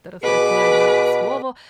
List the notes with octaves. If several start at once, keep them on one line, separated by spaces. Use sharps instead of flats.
B2 G#4 B4 D6